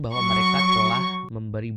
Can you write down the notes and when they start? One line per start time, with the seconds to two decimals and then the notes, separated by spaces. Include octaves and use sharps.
0.13 F#3 C#6